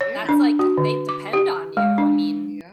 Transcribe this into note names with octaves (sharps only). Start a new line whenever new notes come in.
C#5
D4
F#4
D3
D6
G4
G#3
D4